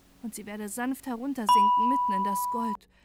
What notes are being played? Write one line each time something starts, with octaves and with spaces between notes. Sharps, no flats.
B5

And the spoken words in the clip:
und sie werde sanft heruntersinken mitten in das Gold